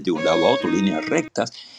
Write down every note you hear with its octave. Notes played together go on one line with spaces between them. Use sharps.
C#5
D#4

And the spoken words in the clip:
de un lado a otro, líneas rectas,